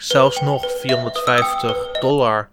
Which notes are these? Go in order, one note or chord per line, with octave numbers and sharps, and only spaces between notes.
B4
G5
B4
E5
B4 D#6
E6
G5 D#6
B4
D#5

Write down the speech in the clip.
zelfs nog 450 dollar